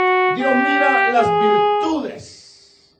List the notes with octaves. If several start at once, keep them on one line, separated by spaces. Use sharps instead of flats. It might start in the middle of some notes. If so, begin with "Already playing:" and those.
Already playing: F#4
G4
G#4